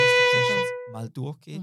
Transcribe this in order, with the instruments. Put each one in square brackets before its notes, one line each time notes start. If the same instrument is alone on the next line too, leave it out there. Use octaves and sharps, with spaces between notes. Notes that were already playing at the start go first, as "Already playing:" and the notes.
Already playing: [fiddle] B4